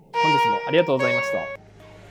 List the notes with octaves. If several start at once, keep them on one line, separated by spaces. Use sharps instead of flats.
A#4
C#5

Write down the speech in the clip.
本日もありがとうございました。